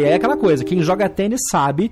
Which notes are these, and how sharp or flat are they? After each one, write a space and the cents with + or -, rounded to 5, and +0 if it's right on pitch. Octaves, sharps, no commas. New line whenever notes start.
D#4 +0 G4 +0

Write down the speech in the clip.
E aí é aquela coisa, quem joga tênis sabe